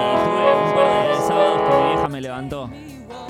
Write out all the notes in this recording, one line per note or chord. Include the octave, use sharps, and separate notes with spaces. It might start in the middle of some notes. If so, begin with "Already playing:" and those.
Already playing: E2 B2 G#3
E4
C#5
C#5
A2 E3 G#3 D5
D5
C#5